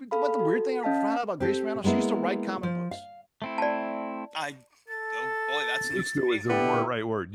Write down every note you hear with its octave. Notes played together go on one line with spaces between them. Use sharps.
G#4 A4 F5 B5
F#4 A4
C#4 D#5 F5 A5 B6
C4 G4 A4
G#3 A#3 B3 E4 G#4
F3
F5
A3 C4 E4
D5 A5
A4 A6
D3 B3 E4 G4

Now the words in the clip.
what the weird thing I found out about Grace Randolph, she used to write comic books. I oh boy, that's used to, to is the more right word.